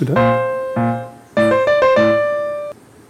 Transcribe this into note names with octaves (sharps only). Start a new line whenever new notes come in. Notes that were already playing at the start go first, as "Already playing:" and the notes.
A#2 C5
A#2
A2 D5
C5
D5
C5
A2 D5